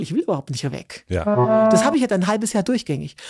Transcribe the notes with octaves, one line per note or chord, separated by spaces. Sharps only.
G#3
B2
A3